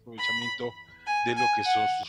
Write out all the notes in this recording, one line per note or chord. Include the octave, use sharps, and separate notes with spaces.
B5
G#5
G#5
F#5